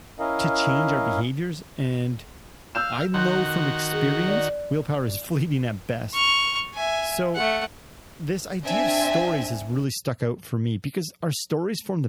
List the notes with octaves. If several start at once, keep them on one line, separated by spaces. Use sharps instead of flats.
C#4 E4 A#4 D#5 F5
F5 E6 G6 E7
D#3 F#4 C6 F#6
G#4
D5
C#6 F6
E5 G#5
A3 F#5
C4 D4 E5 G#5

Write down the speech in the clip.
to change our behaviors. And I know from experience, willpower is fleeting at best. So, this idea of stories has really stuck out for me because our stories form the